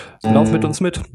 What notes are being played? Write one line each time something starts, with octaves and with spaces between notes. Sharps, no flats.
A2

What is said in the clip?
lauf mit uns mit.